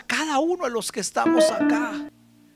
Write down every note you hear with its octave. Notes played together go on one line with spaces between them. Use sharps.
E4
D#5
E5
D4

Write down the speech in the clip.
cada uno de los que estamos acá